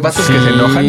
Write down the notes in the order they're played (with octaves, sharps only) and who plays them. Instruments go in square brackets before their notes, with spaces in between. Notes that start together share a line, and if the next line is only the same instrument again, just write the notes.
[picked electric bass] F#2 E3 [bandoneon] D3 G4 F#6 [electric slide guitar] B4 C#5 G#5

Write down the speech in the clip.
vatos que se enojan